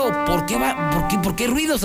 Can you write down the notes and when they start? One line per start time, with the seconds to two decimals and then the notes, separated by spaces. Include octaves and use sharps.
0.03 D4
0.52 C4
0.77 D4
1.02 G4